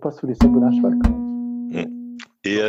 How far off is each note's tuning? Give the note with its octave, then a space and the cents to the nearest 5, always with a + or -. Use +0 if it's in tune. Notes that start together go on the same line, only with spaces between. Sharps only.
B3 -35
B3 -40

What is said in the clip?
pas sous les sabots d'un cheval quand même. Mmh. Et euh,